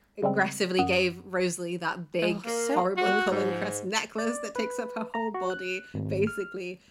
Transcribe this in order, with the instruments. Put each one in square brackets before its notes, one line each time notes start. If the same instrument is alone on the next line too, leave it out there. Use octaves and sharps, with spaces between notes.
[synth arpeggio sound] C#3 G3 G#3 C4
F#2 F#5 D#6
[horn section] A#3
F#4
G#2
[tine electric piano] D5
B4
A#5
F#4
F#6
G#1
F6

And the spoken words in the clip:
aggressively gave rosalie that big Oh, so horrible cullen crest necklace that takes up her whole body basically